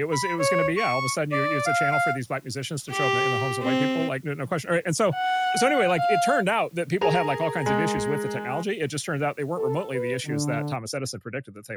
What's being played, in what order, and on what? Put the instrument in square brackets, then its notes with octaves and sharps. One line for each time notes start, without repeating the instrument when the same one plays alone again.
[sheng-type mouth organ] B5
C#5
C#6
D5
F5
F5
[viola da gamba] G4
C4
[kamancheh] F#5
F5
[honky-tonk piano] G#4 A#4 F7
[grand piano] G#3
[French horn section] A4
B4
D3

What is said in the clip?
It was. It was going to be. Yeah, all of a sudden, you it's a channel for these black musicians to show up in the homes of white people. Like, no, no question. Right. And so, so anyway, like it turned out that people had like all kinds of issues with the technology. It just turns out they weren't remotely the issues that Thomas Edison predicted that they